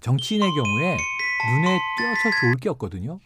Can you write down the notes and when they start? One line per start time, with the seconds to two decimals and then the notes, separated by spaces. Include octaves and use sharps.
0.19 G7
0.42 C6
0.65 D#7
0.99 C#7
1.19 B6
1.40 A5
1.66 C6
1.98 A6
2.16 B6
2.32 G#6